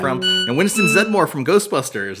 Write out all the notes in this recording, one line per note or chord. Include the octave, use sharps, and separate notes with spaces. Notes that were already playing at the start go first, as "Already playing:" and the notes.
Already playing: F#3
F#6
A3 E6